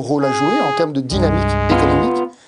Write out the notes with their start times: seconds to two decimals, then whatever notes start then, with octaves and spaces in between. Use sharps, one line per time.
0.22 G#4
1.12 C2 G2 G#3
1.71 B3 F4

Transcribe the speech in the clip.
rôle à jouer en termes de dynamique économique